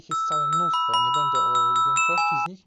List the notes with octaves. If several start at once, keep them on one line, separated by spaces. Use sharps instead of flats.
E6
E6
E6
B5
B5
E6
E6
E6
E6
E6 E7
G#5